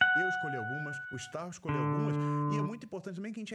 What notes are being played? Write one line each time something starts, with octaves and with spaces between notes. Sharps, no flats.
F#5
D3